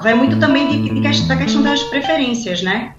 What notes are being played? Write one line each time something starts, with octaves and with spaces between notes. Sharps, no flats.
B4
A2
E4
A2
A2
E2
A3
A#4
G5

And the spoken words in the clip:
Vai muito também de, de, da questão das preferências, né?